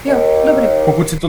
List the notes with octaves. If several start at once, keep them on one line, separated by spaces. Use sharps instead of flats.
D#2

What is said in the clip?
Jo, dobrý. Pokud si to